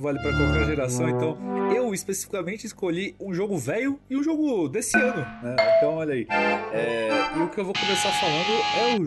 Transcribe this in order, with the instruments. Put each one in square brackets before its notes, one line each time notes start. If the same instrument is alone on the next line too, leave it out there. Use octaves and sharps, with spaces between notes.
[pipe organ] D2 A2 F5
B2
G3 B3
[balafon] A3
E5
[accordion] G2 F3 G#3 F5 G5 A5
G#2 A3
D3 E3
B5
F3 D4 G5 E6 G6
D#3 D4 D#4
[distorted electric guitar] G#4 F#5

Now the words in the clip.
vale pra qualquer geração. Então, eu especificamente escolhi um jogo velho e um jogo desse ano, né? Então, olha aí. É, e o que eu vou começar falando é o